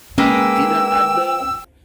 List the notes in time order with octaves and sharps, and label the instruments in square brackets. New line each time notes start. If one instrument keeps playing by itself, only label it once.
[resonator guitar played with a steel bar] G#3 A#3 B4 [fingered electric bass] C#4 [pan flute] G5 [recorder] E6